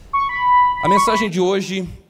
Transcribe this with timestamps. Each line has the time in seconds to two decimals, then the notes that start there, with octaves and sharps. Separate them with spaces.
0.13 C#6
0.29 B5
0.76 B5
0.86 B5
0.97 C#6
1.07 B5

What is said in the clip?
A mensagem de hoje